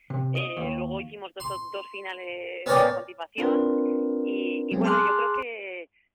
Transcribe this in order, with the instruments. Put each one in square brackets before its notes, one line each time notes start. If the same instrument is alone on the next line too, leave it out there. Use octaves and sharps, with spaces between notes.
[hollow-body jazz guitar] C3
D#5
D#2
[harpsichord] C6
B3 C#4 A#4 C#5 D5 G5
[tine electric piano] C4 D4 F4 A#4 B4
F#3 G#3 B3 C4
G#4 A5 C6 D6 F6 F#6